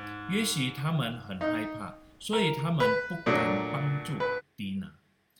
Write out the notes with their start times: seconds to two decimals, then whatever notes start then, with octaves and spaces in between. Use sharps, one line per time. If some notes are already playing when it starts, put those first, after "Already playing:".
Already playing: G#2
1.41 D#4
2.33 A#4
2.80 B4
3.26 A#2 F#3 A3 D4
4.20 B4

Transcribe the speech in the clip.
也许他们很害怕，所以他们不敢帮助。迪娜。